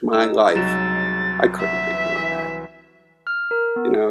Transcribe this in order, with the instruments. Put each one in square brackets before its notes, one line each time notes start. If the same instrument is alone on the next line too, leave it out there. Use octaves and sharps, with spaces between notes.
[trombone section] C#3 G#3 D#4 [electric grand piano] E6
[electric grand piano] C2 F#3 E7 [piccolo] A6
[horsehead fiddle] E5
[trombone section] E3 [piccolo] B6
[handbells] F6
A#4
B3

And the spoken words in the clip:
my life, I couldn't ignore that. You know,